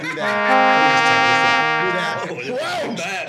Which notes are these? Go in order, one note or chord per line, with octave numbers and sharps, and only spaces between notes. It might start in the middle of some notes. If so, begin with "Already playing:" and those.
G#3 A#3
C4
D#3
C4
D#3
D#3
G#3